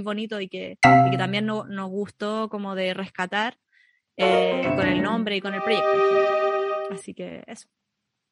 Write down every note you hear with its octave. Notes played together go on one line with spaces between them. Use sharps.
C3 F5 E6 B6
F4 F#4 A4 C#5 D5 F5
A#4 C#5 D#5
C4
G1 C3 E5 C#7 E7
D#1 D4 C#5 A#6
F#3
G4 D#5